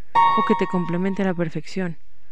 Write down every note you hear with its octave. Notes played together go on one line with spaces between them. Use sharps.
A#5 C#6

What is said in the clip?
o que te complemente a la perfección.